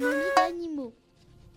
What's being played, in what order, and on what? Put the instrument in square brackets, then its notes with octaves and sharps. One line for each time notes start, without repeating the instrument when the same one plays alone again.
[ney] B4
C#5
[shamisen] F#4